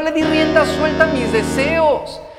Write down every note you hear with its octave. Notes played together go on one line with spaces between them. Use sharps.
D#2 C#4 F#4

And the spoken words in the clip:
le di rienda suelta a mis deseos.